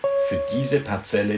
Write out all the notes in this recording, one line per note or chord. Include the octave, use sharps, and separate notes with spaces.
C#5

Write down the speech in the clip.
für diese Parzelle,